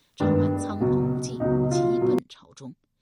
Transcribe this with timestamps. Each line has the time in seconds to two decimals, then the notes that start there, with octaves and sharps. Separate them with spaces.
0.20 G2 D#3 G#3 B3 D4
0.80 C#2 B2 F#3
1.40 C#2 B2 F#3 D#4
1.71 F4
2.01 B2 F#3